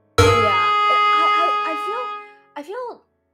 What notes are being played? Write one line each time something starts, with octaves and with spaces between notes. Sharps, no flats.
G2 G#4 A#4 E6